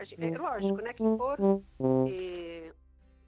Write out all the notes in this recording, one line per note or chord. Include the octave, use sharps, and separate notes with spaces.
E3
G3
A3
G3
C3